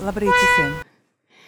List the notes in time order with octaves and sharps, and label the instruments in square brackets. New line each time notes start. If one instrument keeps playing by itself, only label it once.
[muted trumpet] B4